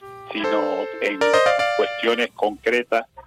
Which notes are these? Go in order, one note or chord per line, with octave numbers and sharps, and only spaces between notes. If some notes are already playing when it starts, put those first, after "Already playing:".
Already playing: G4
A4 C5
A#4 D5
C5 D#5
D5 F5
D5 F5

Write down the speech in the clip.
sino en cuestiones concretas